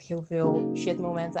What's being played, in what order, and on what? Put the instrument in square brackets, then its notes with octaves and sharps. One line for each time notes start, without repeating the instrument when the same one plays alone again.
[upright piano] C#3 F#3 A#3 D#4 G#4